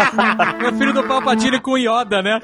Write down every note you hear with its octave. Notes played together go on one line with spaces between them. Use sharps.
A3
E4
A3
A4
A3